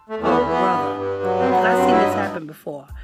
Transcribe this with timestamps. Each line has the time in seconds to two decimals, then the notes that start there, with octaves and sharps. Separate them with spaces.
0.09 A3
0.17 E2
0.23 A3
0.29 B3
0.43 E3
0.50 B3
0.70 G2
0.95 G2
1.23 F#3
1.40 C4
1.48 F#3 B3
1.68 B3
1.75 G2 C4
1.91 E4
2.01 G2 D#4